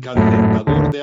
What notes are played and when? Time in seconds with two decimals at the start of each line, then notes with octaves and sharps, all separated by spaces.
0.15 G#1 F#2 A2
0.67 A1 D#2 D3